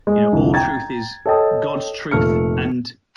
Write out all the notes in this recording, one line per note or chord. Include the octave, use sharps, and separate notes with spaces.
G#3
C2 F2 D3
G5 A#5 G#6 A6
A4 C#5 D#5 G5 A5 D#6
F1 A#2 A3 F6 C#7